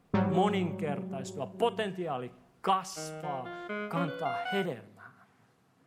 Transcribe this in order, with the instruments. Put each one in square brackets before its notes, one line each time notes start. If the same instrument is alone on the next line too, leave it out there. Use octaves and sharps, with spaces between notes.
[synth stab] G#2 F#3 G3
[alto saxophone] D#3
F3
F4
G#3
C#4
B4
F5
F#5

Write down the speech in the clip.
moninkertaistua, potentiaali kasvaa, kantaa hedelmää.